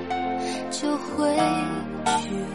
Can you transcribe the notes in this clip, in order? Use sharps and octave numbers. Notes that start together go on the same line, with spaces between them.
F#5
E3 F#5
G3 A#4 F#5 A5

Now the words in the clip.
就会去